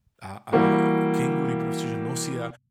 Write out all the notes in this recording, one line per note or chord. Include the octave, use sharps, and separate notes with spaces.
E3 G3 A#3 F#4